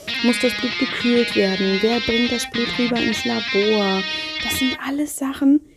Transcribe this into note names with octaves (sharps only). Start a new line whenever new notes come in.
A#3
C4
A#3
G#3
F3
G#3
G#3
G#3
C4
D#4
C4
G#3
F3
F3
A#3
D#4
C4
A#3
C4
D#4
D#4
D#4